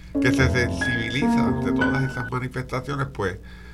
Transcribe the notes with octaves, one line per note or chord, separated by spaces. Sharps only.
C#4
F1
G#6
A#3
C3
F#6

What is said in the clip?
que se sensibiliza ante todas esas manifestaciones, pues